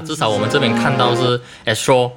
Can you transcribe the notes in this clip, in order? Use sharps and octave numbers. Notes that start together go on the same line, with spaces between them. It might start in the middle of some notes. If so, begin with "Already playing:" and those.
A#2 G#3 C4 C5
A#2 A#3 G#4
A#2 G#3 C4 F4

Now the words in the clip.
是至少我们这边看到是 Astro。